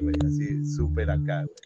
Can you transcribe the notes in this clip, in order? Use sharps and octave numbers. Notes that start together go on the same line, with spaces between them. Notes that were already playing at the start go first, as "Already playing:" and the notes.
Already playing: D#2 D4
D3
D3
D#2
D3